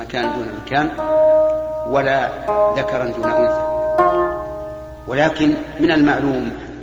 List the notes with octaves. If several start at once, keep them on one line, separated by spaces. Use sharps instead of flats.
D4
D#4
G#3
D#4
F3 F4